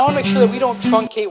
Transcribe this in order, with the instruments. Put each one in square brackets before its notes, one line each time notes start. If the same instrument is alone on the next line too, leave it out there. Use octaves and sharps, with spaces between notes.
[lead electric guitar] F#3
G3
B3